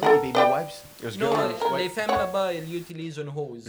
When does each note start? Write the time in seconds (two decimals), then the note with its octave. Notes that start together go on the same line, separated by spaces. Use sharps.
0.03 A4 A#4 F#5
0.35 B4 D5 G5
1.32 F3 A3
1.61 A#4
2.09 C#5 F#5